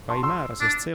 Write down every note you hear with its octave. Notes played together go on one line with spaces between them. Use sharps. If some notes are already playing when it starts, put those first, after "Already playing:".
A5 C6
C6 E6
D4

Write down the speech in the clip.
ka ei määra, sest see